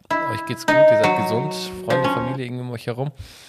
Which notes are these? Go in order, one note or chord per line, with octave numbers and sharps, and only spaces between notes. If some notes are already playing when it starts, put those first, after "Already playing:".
E4
D#4
F#3
F3
C#4